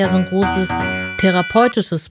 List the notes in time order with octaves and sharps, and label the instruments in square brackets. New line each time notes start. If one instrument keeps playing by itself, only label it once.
[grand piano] F#2 [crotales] F#6 B6 D7 F#7
[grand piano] E2 [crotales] F#6 B6 D7 F#7
[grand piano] E2
[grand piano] F#2 [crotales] F#6 B6 D7 F#7
[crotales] F#6 B6 D7 F#7
D6